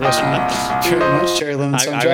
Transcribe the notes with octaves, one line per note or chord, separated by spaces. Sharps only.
A#2 D#5 G5
C2
C2
C2
C2
F3
F3 C5 D#5
F3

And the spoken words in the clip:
restaurant very much. Cherry lemon I, sun I drop.